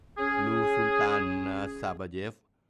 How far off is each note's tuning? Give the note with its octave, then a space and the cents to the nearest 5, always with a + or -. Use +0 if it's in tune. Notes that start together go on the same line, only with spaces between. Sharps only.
C#4 +0 G#4 +0